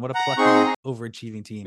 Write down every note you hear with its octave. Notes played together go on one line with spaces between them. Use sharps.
F#5 A#5
C4 D#4 G#4 C#6
C6
A#5